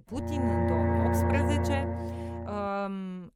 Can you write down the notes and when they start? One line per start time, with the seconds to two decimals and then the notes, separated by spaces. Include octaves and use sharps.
0.11 F2 A#2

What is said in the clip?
Putin în 2018. Um,